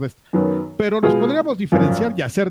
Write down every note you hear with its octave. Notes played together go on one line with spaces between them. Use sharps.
F#2 D#3 F#3 B3
B2 G#3 B3 F4 G#4
G#1 F#2 F3